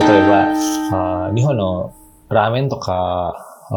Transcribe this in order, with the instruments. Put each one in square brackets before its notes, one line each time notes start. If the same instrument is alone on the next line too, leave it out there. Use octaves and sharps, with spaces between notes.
[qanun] D#4 A4 G5